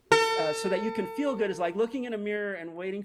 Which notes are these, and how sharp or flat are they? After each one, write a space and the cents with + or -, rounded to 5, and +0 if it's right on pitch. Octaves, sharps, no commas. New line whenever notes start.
A4 +40